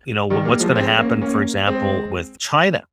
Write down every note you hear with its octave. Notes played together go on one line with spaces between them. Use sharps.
D#3 G3
G3 A#3
F3 G#3
G#3 C4
A#3 C#4
A#3 C#4
G#3 C4